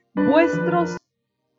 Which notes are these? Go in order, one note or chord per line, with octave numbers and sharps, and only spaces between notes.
D4 B4
B4
F3
A#4